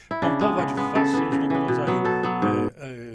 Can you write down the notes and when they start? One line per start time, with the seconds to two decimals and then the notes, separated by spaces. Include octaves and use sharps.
0.11 E4
0.22 C#3 D4
0.41 G#3 B3
0.59 C#3
0.77 G#3 B3
0.95 C#3 A4
1.13 E3 B3
1.32 C#3
1.50 E3 B3
1.68 B2
1.87 F#3 B3
2.05 B2 A4
2.23 F#3 B3
2.42 G#2